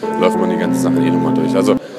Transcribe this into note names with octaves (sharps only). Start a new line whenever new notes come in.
A3
F#3
C3
A3
C3
C4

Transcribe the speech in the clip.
läuft man die ganzen Sachen eh nochmal durch. Also